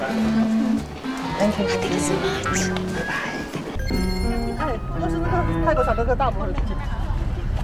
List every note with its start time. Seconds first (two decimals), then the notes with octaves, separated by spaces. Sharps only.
0.09 A3
1.06 C4
1.22 E3 A#5
1.59 A#4
1.86 D3
2.15 G4 C5
2.49 G1 C#3 F#3 G6
2.95 G#6
3.90 F#3
4.23 A#3
4.60 D#6
4.95 E3
5.25 A1
5.48 E3
5.62 D#5
5.76 E6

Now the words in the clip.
Thank you. Thank you so much. Bye bye. 哎，又是那个泰国小哥哥大伯的事情。